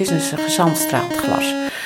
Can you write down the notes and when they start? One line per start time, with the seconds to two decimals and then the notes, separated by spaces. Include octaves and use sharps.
0.08 C#4
0.38 D#4
0.66 D#4
0.81 D#4
0.96 F4
1.10 D#4
1.23 C#4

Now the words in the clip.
is een gezandstraald glas.